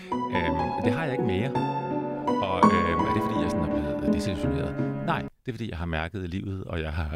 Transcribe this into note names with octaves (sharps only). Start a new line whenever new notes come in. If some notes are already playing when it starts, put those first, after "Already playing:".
Already playing: F#3
B2 B5
A5
C#4
G#5
B3
F#3
C#3 A5
D4
B3 B5
G#3 C#6
A2 B5
D4
D4
G#3
C#3
C#3